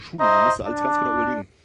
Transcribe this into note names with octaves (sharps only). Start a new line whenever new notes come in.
E4 C5 D#5 A#5
D4